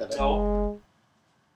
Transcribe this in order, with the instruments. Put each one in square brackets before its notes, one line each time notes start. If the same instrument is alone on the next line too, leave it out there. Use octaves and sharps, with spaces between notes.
[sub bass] F#1 [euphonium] G#3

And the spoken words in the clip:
eller? Ja.